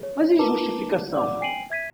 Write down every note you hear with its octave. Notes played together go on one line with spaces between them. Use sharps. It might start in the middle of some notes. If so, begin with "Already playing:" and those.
C#5
D#4 A#4 B4 A5 A#5 D6
D5 F#5 D6
G5 G#5 C7 D7 D#7 F#7
E5 G#6 B6 D#7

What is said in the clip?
Mas e justificação?